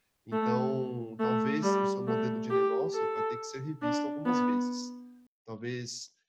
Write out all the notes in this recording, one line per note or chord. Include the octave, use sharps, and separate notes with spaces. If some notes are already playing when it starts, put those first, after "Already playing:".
A3
A3
G3
A3
G4
A4
D4
B3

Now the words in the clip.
Então, talvez o seu modelo de negócio vai ter que ser revisto algumas vezes. Talvez,